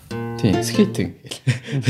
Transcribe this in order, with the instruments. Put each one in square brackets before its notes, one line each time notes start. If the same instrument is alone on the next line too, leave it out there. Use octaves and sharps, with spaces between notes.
[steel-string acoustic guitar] A#2
A#2 F4 A4
A4 C5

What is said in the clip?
тий скейтинг гэл